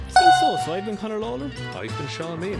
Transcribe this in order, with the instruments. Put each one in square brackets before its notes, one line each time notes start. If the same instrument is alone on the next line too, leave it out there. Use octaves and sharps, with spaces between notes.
[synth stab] F#5